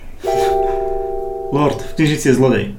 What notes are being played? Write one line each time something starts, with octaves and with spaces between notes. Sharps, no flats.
F#4 G4 A#4 E5 G5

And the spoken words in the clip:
Lord, v knižnici je zlodej.